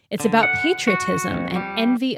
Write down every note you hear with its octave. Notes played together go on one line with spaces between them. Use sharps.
D3
F#5
F#4
F2
G3